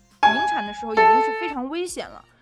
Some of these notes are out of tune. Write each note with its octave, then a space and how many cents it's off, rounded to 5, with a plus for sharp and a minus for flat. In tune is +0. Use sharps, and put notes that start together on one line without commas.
G#5 +5
A4 +0